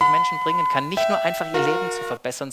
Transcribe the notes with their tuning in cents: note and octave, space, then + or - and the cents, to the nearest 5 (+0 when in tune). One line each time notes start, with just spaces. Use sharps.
F#5 -35 B5 +35
E5 +0 G5 -20
F#4 -40 A#4 -5 F5 +0